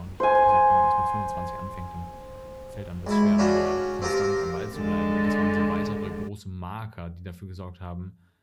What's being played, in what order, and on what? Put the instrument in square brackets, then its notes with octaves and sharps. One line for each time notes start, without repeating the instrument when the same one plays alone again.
[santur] C5 G#5
[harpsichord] C#2 E4
C#4 D4 F4 F#4
C4 F4 G4 A#4 F5
[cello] D3 G#3